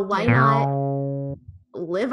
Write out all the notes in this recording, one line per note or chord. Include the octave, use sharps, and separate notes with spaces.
A#2
C3
C#3